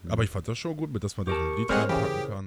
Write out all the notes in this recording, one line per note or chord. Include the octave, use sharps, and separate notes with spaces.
G4 A#4 A5 C#6
G3 G#3 C4 G#4 A#4 C5 C#5 F#5
C#3 E3 G4 G#4